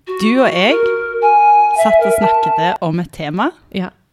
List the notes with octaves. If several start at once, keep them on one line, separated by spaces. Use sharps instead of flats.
F#4
F#4
A#4
G#5
E5
A#4
A5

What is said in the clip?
du og jeg satt og snakket om et tema, Ja.